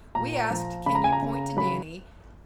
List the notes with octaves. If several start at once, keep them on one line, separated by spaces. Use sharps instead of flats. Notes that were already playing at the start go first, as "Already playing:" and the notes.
A#2 A#5
F3
C#3 B5
A#5
G#5
A#5
C#3
F#3 B5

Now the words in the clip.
We asked, "Can you point to Danny?"